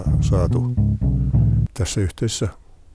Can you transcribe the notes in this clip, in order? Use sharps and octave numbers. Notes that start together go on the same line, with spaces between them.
A1 D2
B2
C#2 G#2
B1 C#3
C2 A2 D3 E3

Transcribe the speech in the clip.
saatu tässä yhteisössä.